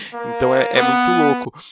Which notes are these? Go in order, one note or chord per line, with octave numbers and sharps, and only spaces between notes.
A#3
B3